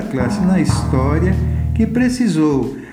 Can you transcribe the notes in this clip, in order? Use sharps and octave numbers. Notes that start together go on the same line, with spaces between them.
D2 G3 G#3
D#2 A#2 C#3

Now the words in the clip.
classe na história que precisou,